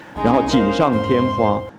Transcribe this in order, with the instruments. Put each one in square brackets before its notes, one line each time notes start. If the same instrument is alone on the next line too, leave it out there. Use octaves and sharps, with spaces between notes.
[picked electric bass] C2 [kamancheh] G#3 D#4 [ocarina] C#4
[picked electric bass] C#4 [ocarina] A#4 [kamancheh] C5 F5
[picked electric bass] F1 G#2 [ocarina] C5 [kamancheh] C6